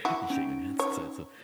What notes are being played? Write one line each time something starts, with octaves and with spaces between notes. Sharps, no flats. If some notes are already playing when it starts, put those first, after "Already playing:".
E4 F#4
C#4 D#4 G5
C#5